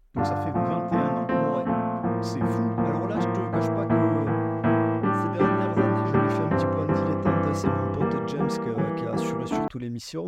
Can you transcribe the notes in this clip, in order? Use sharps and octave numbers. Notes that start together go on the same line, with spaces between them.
G2 D3 G3 D4 F4
A#2 F3 A3 C4
A#2 F3 A3 C4
A#2 F3 A3 C4
A#2 F3 A3 C4
A2 F3 A#3
A2 F3 A#3
A2 F3 A#3
A2 F3 A#3
A2 E3 A#3 E4
A2 E3 A#3 E4
A2 E3 A#3 E4
A2 E3 A#3 E4
A2 G3 D4 G4
A2 G3 D4 G4
A2 G3 D4 G4
A2 G3 D4 G4
G2 E3 G3 C4
G2 E3 G3 C4
G2 E3 G3 C4
G2 E3 G3 C4
E3 G3 A#3
E3 G3 A#3
E3 G3 A#3
E3 G3 A#3
D3 A3 E4